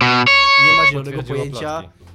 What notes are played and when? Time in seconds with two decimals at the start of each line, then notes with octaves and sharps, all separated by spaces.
0.01 B2
0.28 C#5